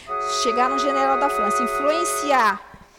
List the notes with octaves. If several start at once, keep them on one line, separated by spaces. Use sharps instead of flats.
F#3 G#4 E5 F#5 D#6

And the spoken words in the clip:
chegar num general da França, influenciar